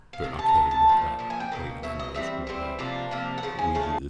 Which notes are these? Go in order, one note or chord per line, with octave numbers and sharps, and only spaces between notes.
F5
C3 D#3
A5
A#5
C3 D#3
A5
A#2 F3 A3
A#2 F3
G#5
G5
B2 F#3 A#3
B2 F#3 E5
D#5
E3 G3 C4 E5
E3 G3 C4
C3 F3 A#3 D4
C3 F3 A#3 D4
F#5
C#3 F3
G#5
C#3 F3 A3 D4